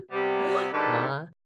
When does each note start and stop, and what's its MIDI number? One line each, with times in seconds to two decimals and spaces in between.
0.11 0.68 48
0.11 0.68 55
0.11 0.68 59
0.73 1.06 44
0.73 1.06 51
0.73 1.06 62
0.73 1.06 67
0.73 1.06 69
0.73 1.06 71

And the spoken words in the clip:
哇，